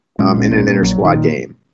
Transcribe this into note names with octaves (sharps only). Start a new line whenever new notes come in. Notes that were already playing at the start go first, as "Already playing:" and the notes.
A#2 G#3 C#4
A#1
A#2
A#2
A#1 F#3
A#1
D#3
A#2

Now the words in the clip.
um, in an inter squad game.